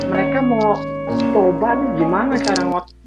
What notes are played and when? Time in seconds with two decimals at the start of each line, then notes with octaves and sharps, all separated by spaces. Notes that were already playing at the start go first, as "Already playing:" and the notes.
Already playing: G#2 D#3 A#3 C#4 C#5
0.15 C#5
1.07 A#2 A#3 C#4
1.70 C#5 F5
2.00 D#5 G#5
2.31 C#3 G#3 C#4 A#4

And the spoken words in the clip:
Mereka mau coba nih gimana cara ngot